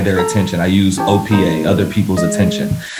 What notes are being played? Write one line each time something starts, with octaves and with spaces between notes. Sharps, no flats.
A4 A#5
E3 C#4 D4 G4
D#2 D#4 C5 A#5
E4
G#3 D#5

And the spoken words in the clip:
their attention. I use OPA, other people's attention.